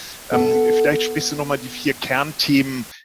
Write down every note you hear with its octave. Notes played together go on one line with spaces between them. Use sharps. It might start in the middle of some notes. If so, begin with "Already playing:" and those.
B3 A4 F#5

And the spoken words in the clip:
Ähm, vielleicht sprichst du nochmal die vier Kernthemen